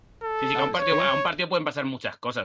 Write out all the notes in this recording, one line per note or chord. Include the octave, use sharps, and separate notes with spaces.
A4
C#5